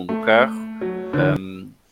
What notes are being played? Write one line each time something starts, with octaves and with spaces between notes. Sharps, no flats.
A3
F#3
D3
E3